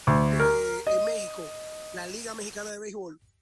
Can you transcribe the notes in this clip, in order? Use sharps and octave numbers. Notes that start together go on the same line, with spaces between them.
D2
A#4
D#5